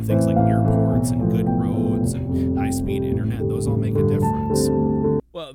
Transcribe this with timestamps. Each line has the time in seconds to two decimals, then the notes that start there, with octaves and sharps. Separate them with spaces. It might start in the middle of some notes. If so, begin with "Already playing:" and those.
Already playing: A1
0.09 A2 E3 A3 C4 C5
0.36 A1 F5
0.64 A2 E3 A3 C4
0.92 B1
1.19 A2 F3 B3
1.46 B1 G5
1.74 A2 F3 B3
2.02 F1
2.29 F2 C3 G3
2.57 F1 G5
2.84 F2 C3 G3
3.11 A1
3.39 G2 D3 G3
3.67 A1
3.95 G2 D3 G3
4.21 D2 A5
4.50 D3 G3 C4
4.77 D2
5.04 D3